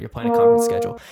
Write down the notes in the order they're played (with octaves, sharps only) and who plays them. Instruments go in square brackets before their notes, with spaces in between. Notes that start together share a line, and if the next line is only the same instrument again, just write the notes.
[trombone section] A#3